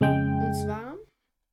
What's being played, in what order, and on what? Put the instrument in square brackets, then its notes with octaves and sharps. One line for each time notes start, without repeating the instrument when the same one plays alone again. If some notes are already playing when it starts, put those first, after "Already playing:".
[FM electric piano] F2 G#3 G5 [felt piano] C#3